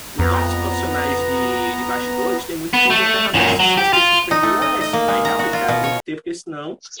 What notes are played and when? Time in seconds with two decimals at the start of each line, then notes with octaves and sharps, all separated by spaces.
0.19 F2 B3 A#5
2.73 B3
2.90 A3
3.34 F#2 A#2
3.60 F#3
3.78 G4
3.93 F4
4.31 D#4
4.43 A3
4.62 D#5
4.81 D#5
4.93 A#3
5.08 G#3
5.25 A#5
5.39 F#4
5.53 F4
5.68 B2
5.84 C#5